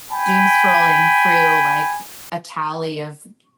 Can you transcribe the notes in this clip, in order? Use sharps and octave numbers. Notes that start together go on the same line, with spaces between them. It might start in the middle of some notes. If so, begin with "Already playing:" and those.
G5 G#5 B5